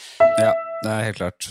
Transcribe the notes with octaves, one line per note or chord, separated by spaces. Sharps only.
E5